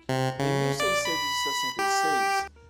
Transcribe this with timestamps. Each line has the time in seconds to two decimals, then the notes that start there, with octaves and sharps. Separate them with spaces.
0.09 C3
0.39 C#3
0.80 D5
1.05 B5
1.79 G4